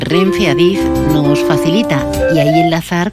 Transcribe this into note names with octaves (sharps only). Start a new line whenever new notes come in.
G4
F3 F4
C4 E4
D4 F4
C5
E5
E5
F5